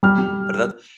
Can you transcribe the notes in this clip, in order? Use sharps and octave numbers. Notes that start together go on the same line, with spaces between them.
G3 F6
G3